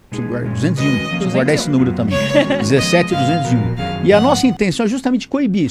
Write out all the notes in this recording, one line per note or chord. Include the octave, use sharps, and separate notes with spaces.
B2 G#3 D#4 G#4
A#2 G#3 C#4
D#3 G#3 C#4 F#4 B4 D#5
F3 A#3 C#4
F#3 A#3 F4 B4
F#2 D#3 F#3 B3 F4
C#3 G#3 B3 C#5
D#3 G#3 C#4 F#4
F3 G#3 B3 D#5
G#2 D#3 G#3 B3 D#4 F5
A#2 F3 B3 F#4 A#4
F#2 D#3 F#3 C#4 G#4 F5
G#2 F3 B3 F#5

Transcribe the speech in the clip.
Preciso guardar, 201. Preciso 201. guardar esse número também. 17 e 201. E a nossa intenção é justamente coibir.